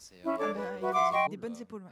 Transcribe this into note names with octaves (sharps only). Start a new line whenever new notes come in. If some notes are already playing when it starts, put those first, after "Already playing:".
C#4 E4
D4 A4 C#5 D6
B4
F#4 B4 E5
E5 F#5 C6 D6
D#5 G5 C6 C#6